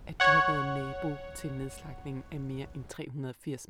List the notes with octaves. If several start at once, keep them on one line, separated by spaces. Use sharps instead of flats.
C#5 F#5